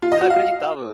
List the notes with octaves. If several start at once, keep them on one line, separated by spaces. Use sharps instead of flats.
F4
D#5
F#4
F5